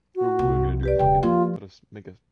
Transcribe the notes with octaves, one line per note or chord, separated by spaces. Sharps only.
F#4
C2
G4 B4 D5
E1 C#3 G5
F3 A#3 F4